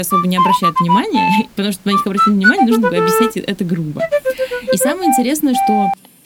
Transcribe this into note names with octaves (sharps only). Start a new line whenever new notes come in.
D6
C6
A5
B5
D6
C6
B5
A5
D6
E6
F#6
G5
A4
B4
A4
E5
D5
C5
C5
B4
C5
C5
D5
G5
G5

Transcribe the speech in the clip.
особо не обращают внимания, потому что на них обратить внимание, нужно объяснять это грубо. И самое интересное, что